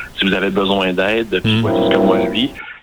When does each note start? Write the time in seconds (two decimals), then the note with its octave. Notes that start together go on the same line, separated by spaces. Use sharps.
1.63 G2 A#2 F#3 A#3 C4 E4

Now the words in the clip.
Si vous avez besoin d'aide, mmh. voici ce que moi je vis.